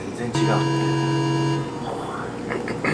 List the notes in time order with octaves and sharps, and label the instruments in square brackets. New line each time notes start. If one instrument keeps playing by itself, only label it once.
[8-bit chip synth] C#3 E4 A#5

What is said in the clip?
全然違うね。